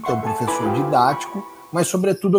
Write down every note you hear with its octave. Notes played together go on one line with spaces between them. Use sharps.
E5 F#5 C6 C#6
A4 G#5 A5
E4 B4 G#5 B5 C6 D6
F4 G4 G5
B5 C#6